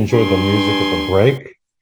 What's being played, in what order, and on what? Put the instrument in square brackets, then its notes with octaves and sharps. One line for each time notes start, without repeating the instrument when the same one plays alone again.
[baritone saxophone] G2 [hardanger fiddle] G#5 C6